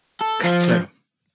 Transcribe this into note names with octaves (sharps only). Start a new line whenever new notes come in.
A4
F3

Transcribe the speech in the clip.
¿cachai? Claro.